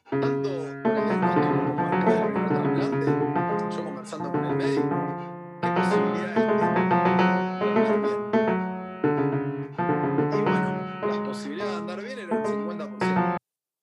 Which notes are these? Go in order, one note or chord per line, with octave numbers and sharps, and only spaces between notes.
C#3
C#3
A3
G#3
F#3
F3
D3
C#3
D3
F3
F#3
A3
G#3
F#3
D3
C#3
C#3
C#3
D3
D3
F3
G#3
F3
D3
C#3
C#3
D3
F3
F3
F#3
G#3
A3
G#3
F3
F#3
F3
F#3
F#3
G#3
A3
G#3
G#3
A3
F#3
D3
C#3
C#3
F3
D3
C#3
D3
G#3
F#3
G#3
G#3
A3
G#3
F#3
F3